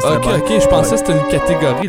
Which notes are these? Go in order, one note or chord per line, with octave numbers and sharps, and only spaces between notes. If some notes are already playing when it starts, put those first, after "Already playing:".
Already playing: C5
D4 G4
C#5
C#5
B3 D#4 G4